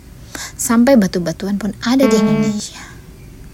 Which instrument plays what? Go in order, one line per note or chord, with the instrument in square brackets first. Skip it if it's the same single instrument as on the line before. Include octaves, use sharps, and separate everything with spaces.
[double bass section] G#3 [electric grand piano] A3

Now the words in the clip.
Sampai batu-batuan pun ada di Indonesia.